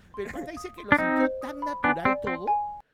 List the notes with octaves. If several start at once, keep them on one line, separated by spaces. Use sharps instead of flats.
C6
F5
D#6
C6
D4
C4 D#4 D#5
C5
D#6
B5
B3 D4 G#5
C4 D5
C4 C6
G#5